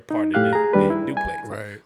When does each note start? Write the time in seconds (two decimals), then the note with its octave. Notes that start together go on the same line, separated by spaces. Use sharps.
0.11 D#4
0.34 A2 G4 F5 F#6
0.53 G#4 A#5
0.73 D#2 G3 D4 B4
0.90 E4
1.17 G#5